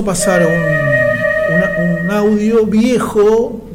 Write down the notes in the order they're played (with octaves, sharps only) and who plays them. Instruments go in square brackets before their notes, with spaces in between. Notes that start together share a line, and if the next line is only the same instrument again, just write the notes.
[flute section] D5 D#5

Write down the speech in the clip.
a pasar un, una- un audio viejo